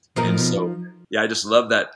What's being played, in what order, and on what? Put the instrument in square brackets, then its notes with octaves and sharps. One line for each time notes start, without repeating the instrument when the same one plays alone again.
[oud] F3 D#4 A#4